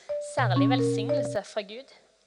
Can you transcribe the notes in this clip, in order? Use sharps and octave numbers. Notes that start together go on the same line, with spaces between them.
D5
B2
C#4
A#4
D5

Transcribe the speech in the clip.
særlig velsignelse fra Gud.